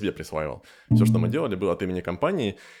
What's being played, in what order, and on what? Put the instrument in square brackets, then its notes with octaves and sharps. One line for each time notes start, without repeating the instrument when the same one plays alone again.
[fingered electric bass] A#2 A3 D4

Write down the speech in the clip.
себе присваивал. Все, что мы делали, было от имени компании,